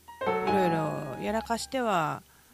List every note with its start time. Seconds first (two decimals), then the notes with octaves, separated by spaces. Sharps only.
0.21 C5
0.26 F#3 A4
0.47 G#2 G#5
0.69 G#2